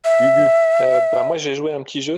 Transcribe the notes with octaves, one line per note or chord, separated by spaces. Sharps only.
E5